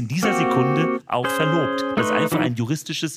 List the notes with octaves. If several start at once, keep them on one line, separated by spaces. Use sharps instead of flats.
A#3 C4 F#4 G4
C#4 G#4 C5
A3 D#4 B4 C6 C#6
E3 F#3 D#4 E4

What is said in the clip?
in dieser Sekunde auch verlobt. Das ist einfach ein juristisches